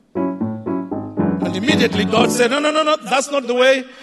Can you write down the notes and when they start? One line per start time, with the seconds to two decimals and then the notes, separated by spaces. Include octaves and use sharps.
0.15 F#3 C#4 E4
0.40 A2
0.66 F#3 C#4 E4
0.92 G#1
1.17 F#2 E3 G#3 D4
1.42 G#1
1.67 F#2 E3 G#3 D4
1.93 F#2
2.17 E3 A3 D4 F#4